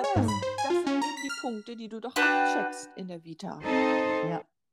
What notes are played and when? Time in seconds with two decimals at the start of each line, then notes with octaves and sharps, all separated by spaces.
0.04 C#5
0.16 G#2
0.28 B5
0.42 C5
0.58 G#5
0.70 F4
0.87 C#4
1.02 A#5
1.17 B6
1.29 F6
2.16 D4 F#4 B4 G5
3.62 C4 D#4 A4 C5